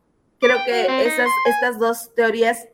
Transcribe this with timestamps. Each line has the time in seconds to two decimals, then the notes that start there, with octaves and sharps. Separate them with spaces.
0.43 D6
0.55 G5
0.72 F#4
0.88 C4
1.05 D#4
1.26 C6
1.45 G#5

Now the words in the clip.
Creo que estas dos teorías